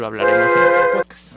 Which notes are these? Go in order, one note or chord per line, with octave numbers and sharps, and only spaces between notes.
F4 G#4 B4 C5